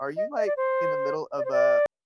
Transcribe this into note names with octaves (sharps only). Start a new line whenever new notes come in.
D#5
D#5
D5
C5
D5
C5
D5